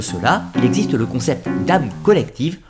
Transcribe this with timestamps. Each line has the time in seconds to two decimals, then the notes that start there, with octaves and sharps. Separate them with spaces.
0.08 F2
0.55 C3 F#3 C#4 F4
1.00 F2
1.46 C3 F#3 C#4 F4
1.91 D#2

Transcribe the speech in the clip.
cela, il existe le concept d'âme collective